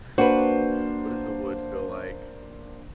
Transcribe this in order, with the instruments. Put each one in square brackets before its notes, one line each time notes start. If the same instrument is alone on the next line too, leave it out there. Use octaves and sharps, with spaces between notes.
[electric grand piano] A#3 D4 C5 [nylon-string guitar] F#4 B4